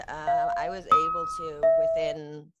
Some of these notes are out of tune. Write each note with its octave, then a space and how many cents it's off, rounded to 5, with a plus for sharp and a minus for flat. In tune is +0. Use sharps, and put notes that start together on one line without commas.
F5 -10
D#6 +40
E5 -15